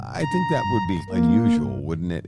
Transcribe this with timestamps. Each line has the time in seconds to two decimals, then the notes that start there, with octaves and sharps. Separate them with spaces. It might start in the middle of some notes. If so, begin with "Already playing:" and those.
0.21 A#5
1.10 A#3